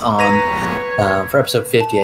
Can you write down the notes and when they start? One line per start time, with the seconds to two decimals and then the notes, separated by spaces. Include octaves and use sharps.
0.19 B4 C#5 A#5 A#6 D#7
1.80 A5